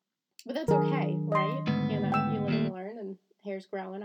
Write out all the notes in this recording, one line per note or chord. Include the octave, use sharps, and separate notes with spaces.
D#3 F#3 D4 G#4 A#4
D#5 C6
D2 G#2 B3
G5 E6
D#2 A#2 A3